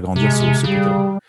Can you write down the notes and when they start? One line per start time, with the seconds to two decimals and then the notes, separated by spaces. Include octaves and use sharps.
0.16 C3 G#3
0.40 C3
0.64 C#3 G3